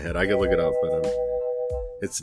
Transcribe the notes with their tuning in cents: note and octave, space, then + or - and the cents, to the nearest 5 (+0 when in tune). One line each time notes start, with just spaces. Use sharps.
B4 +0 D#5 +0 G5 +0